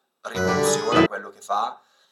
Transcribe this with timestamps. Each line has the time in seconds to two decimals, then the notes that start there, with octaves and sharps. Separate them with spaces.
0.35 F#2 B4
0.47 D3 G3 D4
0.66 G#4
0.92 B1 F#2 A2 E4 A4 B4